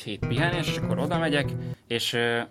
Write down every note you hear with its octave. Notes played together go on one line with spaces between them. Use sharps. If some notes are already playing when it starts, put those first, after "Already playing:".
B2 D#3
D3
D#3
E3
B2 F3
E3
B2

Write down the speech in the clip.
hét pihenés, és akkor oda megyek, és